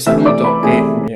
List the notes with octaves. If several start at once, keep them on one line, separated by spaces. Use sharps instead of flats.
C3 E3 A3 E5 E6
D5 D6
B4 B5
C3 E3 A3 G#4 G#5